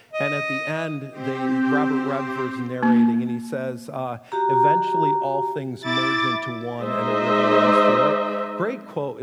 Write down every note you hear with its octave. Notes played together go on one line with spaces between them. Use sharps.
D#5
C4 G4 C5
A#3
F#4 G4 A#5
E4 D6 A6
G#3 D#4 G#4 C5 D#5 E5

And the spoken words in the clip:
And at the end, the, Robert Redford's narrating, and he says, uh, eventually all things merge into one and a river runs through it. Great quote.